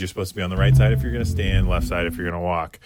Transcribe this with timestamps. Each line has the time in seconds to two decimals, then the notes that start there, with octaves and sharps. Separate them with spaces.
0.57 C3 E4
0.72 C#2 A3
1.20 F2
1.47 D1 G1
1.79 B3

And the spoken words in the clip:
You're supposed to be on the right side if you're going to stand, left side if you're going to walk.